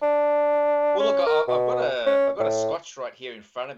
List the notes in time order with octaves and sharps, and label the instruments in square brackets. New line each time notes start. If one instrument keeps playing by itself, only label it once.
[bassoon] D4
C#4
A#4
B2
C#4
A2